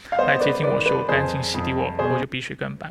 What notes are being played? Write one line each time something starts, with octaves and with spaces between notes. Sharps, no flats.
F5
B3 C5 D#5
B4 D5
D#3 B4 D5
B4 D5
F2 G#4 C5
F2
B2 G#4 C5